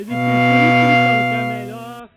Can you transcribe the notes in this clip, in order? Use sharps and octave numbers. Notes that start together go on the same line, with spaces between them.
B2 F5